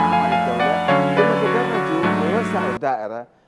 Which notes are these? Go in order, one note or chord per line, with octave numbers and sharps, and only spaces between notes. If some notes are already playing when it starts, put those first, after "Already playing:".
Already playing: F#2 F3 A3 D4 G#5 B5
F5 G#5
F5 G#5
D5 F#5
D3 F#3 C#4 C#5 F5
B4 D5
F#4
F#4
G#2 F#3 A3 D4 F#4
F#4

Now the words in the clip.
أعمال الدولة ثم تدرجوا ويوسعوا الدائرة.